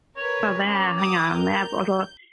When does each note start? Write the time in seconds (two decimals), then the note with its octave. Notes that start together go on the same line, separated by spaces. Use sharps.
0.17 A#4 B4 C#5
0.66 A#3 C#4
1.00 G5 D6 D#6
1.32 A#4 G6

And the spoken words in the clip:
Så det henger jeg med på. Altså,